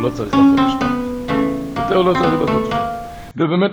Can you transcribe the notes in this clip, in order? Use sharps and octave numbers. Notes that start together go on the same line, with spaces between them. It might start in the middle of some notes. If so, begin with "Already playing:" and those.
Already playing: D4
C#4
C4
B3
C#3 E3 A3
A#3
C4
B3
A3
A#3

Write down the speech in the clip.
לא צריך לעשות השתלטות. יותר הוא לא צריך לעשות השתלטות. ובאמת